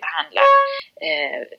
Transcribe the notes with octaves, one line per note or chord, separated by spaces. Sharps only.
C#5